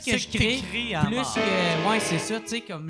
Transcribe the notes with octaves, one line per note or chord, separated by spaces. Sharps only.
D2
G2 A3 E4 G#4 A4 D#5